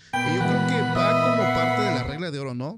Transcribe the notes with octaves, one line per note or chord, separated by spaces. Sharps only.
A#2 B3 G5 B5
E3 G#3 F#5
D#5 E5
F#5 C7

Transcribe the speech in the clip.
y yo creo que va como parte de la regla de oro, ¿no?